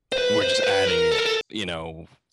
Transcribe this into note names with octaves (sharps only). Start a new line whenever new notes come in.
C5
B4
C5
B4
A#4
A4
A#4
A4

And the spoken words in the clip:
we're just adding it, you know,